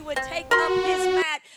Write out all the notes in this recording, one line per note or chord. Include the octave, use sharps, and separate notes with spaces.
C4
F#4 A#4 C6